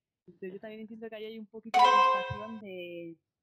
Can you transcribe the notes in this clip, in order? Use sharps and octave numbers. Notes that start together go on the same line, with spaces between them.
F#5
B5
C5